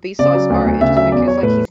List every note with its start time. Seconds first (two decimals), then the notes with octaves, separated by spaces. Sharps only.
0.19 C#3 D5
0.34 F#3
0.50 D2
0.66 D2
0.81 C#3 E5
0.96 F#3 E5
1.12 E2 D5
1.28 E2 C#5
1.43 A2 B4